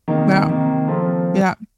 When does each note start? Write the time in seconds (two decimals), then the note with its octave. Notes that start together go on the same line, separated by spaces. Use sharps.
0.08 C3 D#3 A#3 D#4
0.48 C3 D#3 A#3
0.88 F3 C4 F4 A4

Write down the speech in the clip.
ja, ja,